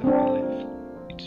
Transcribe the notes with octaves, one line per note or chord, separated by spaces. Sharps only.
C4 D4